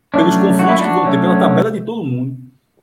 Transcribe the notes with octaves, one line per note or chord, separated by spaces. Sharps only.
F#3 A3 C#4 D4
F#4
E4
D4 F#4
F#3 A3 C#4